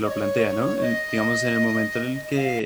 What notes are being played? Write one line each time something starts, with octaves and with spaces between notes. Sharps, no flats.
D#5
C#5
C#5
D#5
F5